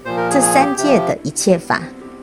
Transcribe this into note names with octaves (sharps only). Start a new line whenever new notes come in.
A#2 F3 C5
A#4
G#4
G#4
G4
C3 F3 G4